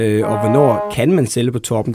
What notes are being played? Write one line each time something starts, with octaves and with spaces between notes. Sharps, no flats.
G#3